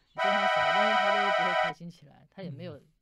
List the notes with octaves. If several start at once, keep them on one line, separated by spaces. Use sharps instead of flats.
D#5 E5 F#5 G5 B5